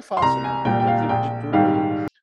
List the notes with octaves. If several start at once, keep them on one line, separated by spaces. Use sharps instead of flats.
C6
C2 A#5
G#5
A#2 G3 G5
G5
F5
A#1 G5
G#2 D#3 G3 F5